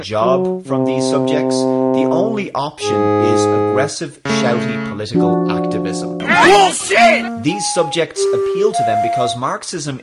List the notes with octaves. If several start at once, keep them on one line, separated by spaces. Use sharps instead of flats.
F#3
C3
G#2 G#4
C#3 A3
F3 D4 F#4
A#3
G#5
G4
F5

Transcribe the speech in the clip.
job from these subjects, the only option is aggressive, shouty political activism. Bullshit! These subjects appeal to them because Marxism